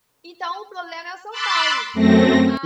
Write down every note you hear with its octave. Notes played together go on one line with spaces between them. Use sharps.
B5 C6 D6 E6 F#6 A6
F#2 A3 C4 A#6